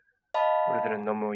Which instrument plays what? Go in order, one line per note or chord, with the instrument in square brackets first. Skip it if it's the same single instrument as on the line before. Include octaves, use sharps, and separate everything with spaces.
[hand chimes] D#5 F5 A5 B5